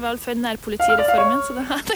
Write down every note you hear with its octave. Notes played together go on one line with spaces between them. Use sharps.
F5
F6
D5
F5
C#5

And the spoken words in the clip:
var vel før nærpolitireformen, så da hadde